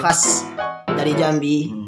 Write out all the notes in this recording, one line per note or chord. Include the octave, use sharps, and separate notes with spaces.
G#1 E3 B3 C6
D#5 F#5 G#5 C#6
A#1 F2 C3 G#3 A#4 E6
B2 E3 F#3 A4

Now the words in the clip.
khas dari Jambi